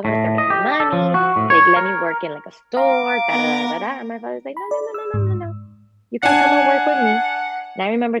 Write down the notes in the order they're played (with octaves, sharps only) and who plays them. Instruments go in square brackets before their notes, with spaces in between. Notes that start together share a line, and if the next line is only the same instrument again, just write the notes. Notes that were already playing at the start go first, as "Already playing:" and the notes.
[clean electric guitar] A2
D#5
G4
A4
F3
F#4
A2
C#5
A#4
[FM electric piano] F5 A#5 [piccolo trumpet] D6
[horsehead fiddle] B3 [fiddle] A#4
[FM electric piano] B5
D5
E6
G#2
[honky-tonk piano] D4 G#5 [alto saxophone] F#5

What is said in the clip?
want to start making money. Like, let me work in like a store. Da, da, da, da, And my father's like, no, no, no, no, no, no, no. You can come and work with me. And I remember